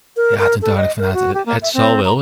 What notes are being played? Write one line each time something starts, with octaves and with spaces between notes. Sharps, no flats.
A#4
A#4
A4
D#5
A#4
F#4
G4
A#3
E5
C4
A#5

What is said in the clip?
Ja, toen dacht ik van nou, het, het zal wel.